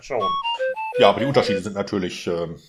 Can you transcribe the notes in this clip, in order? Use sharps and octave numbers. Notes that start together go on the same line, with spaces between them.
C#6
A#5
C5
A5
B4
C#5
F#5
B4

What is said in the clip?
schon. Ja, aber die Unterschiede sind natürlich äh,